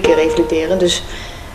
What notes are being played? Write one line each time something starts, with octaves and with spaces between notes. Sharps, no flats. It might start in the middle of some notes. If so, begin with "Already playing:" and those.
A#4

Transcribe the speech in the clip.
keer revalideren. Dus